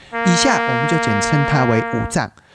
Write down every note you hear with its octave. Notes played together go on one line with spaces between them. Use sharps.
A#3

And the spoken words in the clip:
以下我们就简称他为五藏。